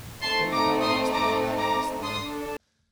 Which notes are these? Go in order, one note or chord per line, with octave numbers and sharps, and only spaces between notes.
A3 C4 D#4 A5 C6
A#5 D6
C6 D#6
A#5 D6
A#5 D6
D4 A4 C6 D#6